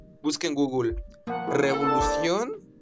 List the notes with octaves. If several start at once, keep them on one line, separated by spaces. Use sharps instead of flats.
F3 A#3 F#5
A#3 E4 G#4
A4 F#5
D4 A5
C5 D5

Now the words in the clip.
busca en Google revolución,